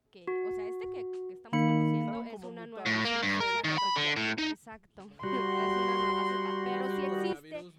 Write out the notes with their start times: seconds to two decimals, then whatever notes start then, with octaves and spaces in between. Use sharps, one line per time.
0.27 F#4
1.53 D#3 A#3 B5 C#7
2.86 A2
3.05 A#3
3.23 G2
3.40 A#4
3.64 D#3
3.78 B5
3.96 D3
4.16 A2
4.38 D#4
5.23 G3 F#4 C6